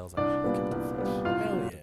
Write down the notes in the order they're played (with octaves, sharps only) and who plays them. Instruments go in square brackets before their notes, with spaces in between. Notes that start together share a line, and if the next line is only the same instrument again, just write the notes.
[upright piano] C2 [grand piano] D4 D5
[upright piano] A#2 G3 B3
C2
A#2 G3 B3
[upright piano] C2 [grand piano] F4 F5
[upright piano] A#2 F#3